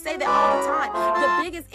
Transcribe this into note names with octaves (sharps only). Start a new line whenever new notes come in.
F#4
G#3 C#4 B4 D5 B5 D6
C#4 F#4 A#5 B5
G#4
A3 F4 C5
F4 A5 C6 E6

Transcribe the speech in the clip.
say that all the time. The biggest